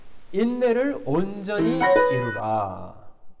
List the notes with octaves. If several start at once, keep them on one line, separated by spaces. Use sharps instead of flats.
E3 A3 C4 D#4
F#3 C4 C#5 F#5 B5 A#6
C#4 G#4 B4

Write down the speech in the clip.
인내를 온전히 이루라.